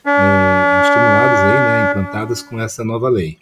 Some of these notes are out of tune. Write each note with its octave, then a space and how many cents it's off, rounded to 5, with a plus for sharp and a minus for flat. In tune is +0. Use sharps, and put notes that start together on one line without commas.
D4 -45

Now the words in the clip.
é, estimuladas aí, né, implantadas com essa nova lei.